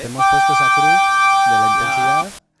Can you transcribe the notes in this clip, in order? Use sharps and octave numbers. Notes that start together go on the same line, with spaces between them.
G5 D6